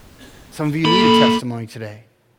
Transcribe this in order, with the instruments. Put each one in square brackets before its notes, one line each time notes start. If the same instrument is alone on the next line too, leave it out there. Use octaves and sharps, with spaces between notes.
[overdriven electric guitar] A#2 B5 [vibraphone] A#3 A4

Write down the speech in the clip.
Some of you need a testimony today.